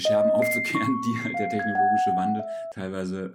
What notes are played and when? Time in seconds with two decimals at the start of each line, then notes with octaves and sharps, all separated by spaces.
0.05 D#5
0.42 C7
0.75 C#6
1.16 C7
1.34 F5
1.59 G#6
1.75 F#5
2.39 E5